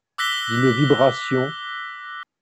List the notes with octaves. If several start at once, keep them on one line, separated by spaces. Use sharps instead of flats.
D6 E6 F#6 A#6 B6 G7